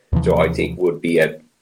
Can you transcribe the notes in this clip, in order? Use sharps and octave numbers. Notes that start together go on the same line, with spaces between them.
D#2 C3 E3 F3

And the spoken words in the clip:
Joe, I think would be a,